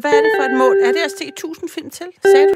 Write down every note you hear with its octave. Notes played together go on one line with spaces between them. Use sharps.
A4
A4
G4
G4